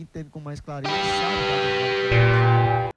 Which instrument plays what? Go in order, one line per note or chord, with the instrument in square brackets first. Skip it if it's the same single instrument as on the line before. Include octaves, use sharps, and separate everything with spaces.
[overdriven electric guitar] G4 B4
[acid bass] A#2